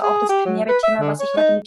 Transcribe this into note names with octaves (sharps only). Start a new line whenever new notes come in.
G#4
G4
F#3
B4
E5
D3
C#5
D#4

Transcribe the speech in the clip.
auch das primäre Thema, was ich heute mit